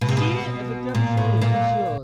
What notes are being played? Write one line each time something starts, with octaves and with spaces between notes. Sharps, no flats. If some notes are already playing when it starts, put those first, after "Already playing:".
B2
C3
B2
A#2
A2
A#2